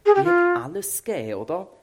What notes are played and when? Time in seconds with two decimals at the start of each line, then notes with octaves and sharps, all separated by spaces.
0.06 G#4
0.15 G4
0.24 F4